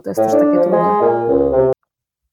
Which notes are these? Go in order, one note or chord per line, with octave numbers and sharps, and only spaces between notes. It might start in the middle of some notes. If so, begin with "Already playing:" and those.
A2
D4
F3
G#3
A#2
C#2
C3